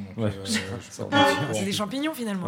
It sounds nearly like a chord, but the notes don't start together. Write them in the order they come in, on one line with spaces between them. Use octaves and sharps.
C#4 D4 G3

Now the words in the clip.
Donc, Ouais. euh, je vais pas te mentir. C'est des champignons finalement.